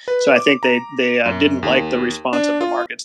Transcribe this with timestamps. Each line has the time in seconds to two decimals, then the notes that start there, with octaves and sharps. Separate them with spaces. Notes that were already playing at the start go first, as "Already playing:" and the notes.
0.08 B4
0.36 D6
0.63 A#5
1.26 F#2
1.63 D#2
2.33 D4
2.61 F4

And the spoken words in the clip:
So I think they they uh, didn't like the response of the markets.